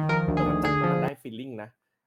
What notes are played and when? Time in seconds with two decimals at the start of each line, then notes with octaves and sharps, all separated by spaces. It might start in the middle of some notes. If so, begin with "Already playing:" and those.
Already playing: D#3
0.09 F3 A#4
0.28 D2
0.37 G#4
0.46 D2
0.65 D3 G#4
0.83 F3